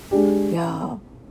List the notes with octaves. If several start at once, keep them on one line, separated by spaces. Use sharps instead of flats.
G#3 D4 G4